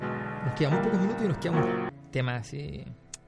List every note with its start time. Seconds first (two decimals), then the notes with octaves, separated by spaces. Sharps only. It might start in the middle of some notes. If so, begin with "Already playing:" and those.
Already playing: B1 B2 G#3
0.71 C2 A#2 G3 A#3
1.53 A#1 A#2 F#3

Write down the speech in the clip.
Nos quedan muy pocos minutos y nos queda un tema así.